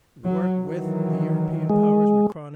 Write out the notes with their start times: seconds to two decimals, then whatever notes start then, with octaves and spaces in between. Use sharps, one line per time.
0.25 F#3
0.60 D#3 E3 F#3
1.70 G#3